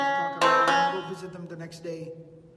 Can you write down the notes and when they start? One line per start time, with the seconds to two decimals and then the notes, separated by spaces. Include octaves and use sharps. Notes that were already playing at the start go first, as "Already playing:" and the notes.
Already playing: C#4
0.41 E3 A3 C4
0.68 C#4